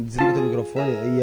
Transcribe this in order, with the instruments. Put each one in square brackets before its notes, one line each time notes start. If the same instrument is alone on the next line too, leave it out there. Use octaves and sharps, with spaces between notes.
[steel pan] F4 A5
[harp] G#4
G#4 A#4 E5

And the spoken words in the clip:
Desliga o teu microfone e